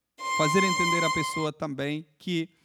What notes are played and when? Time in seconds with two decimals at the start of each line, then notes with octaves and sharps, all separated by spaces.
0.20 C6